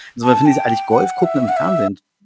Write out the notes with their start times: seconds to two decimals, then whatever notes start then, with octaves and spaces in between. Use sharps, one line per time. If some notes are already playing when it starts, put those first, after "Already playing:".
0.24 A5
0.46 G5
0.68 G5
0.90 F#5
1.23 E5
1.48 F#5
1.57 E5